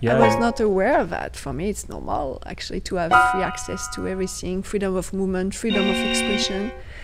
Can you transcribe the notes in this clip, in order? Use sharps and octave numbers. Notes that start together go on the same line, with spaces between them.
C5 C#5 G#5 A#5 C#6
F#5 B5 D#6 F6
A#3 F#4 C5 G5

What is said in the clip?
Yeah, I was not aware of that. For me, it's normal actually to have free access to everything freedom of movement, freedom of expression.